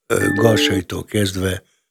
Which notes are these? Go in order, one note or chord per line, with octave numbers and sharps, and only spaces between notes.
D4 A6
A4
D4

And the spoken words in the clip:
Galsaitól kezdve